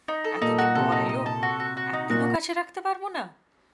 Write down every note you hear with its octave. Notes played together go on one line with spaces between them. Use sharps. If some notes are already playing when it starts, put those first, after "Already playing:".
D#4
A4
A#2 A#3 D#4
F#4
C3 C4 A4
D#4
D#5
A4
F#4
F#4
F#4
D#4
A#2 A#3 F#4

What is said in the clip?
এতদিন পর এলো, একদিনও কাছে রাখতে পারব না।